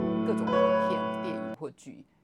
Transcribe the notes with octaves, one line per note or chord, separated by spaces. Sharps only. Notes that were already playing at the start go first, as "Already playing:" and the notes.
Already playing: A2 F#3 A3 B4
B4
C#5